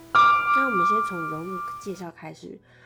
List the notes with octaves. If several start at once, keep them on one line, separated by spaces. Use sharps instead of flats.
D6 F6